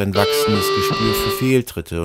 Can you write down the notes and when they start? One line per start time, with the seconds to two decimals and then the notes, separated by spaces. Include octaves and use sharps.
0.16 D4 A4
0.54 D3 G4
0.92 A3 G4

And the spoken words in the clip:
ein wachsendes Gespür für Fehltritte